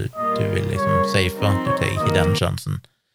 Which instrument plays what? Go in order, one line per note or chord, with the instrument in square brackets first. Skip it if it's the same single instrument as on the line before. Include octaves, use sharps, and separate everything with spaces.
[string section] A#2 G3 A#3 F4 [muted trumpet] D#5
[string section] C#3 G3 A#3 [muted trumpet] C#5
[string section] F3 C4 D#4
[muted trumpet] C#5
[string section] C3 D#3 A#3 [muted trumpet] D#5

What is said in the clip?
du, du vil liksom safe, du tar ikke den sjansen.